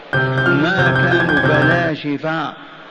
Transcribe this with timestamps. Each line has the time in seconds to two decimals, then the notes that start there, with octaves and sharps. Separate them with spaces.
0.13 C3 G6
0.38 G6
0.46 F3 F6
0.78 C3 G6
0.86 G#6
0.96 G6
1.03 G#6
1.11 F3 G6
1.20 G#6
1.29 G6
1.37 G#6
1.43 C3 G6
1.54 G#6
1.62 G6
1.71 G#6